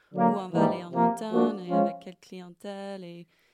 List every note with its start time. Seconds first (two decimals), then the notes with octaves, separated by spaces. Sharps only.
0.14 D3 F#3 A#3
0.53 G#2 E3 G3 A#3 D#4
0.92 C3 F3 A#3
1.30 F3 A#3 D4 F#4
1.69 F3 G#3 C#4 F4